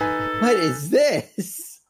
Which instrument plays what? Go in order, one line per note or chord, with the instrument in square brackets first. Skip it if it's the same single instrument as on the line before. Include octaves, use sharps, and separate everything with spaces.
[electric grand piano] D#4 B4 G#5 [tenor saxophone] A4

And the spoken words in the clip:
what is this?